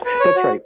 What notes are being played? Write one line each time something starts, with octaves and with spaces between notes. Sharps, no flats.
B4
C#5
F#4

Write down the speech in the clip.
That's right.